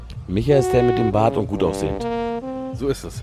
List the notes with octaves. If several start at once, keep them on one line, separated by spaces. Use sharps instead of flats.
F#4
C#3
G2
A#3
C4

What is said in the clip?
Micha ist der mit dem Bart und gut aussehend. So ist es.